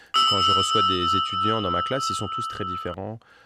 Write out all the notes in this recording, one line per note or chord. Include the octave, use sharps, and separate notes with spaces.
D#6 E6